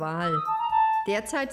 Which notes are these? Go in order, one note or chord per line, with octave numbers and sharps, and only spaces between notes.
E6
D#6
A5
A#5
A5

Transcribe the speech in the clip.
Wahl. Derzeit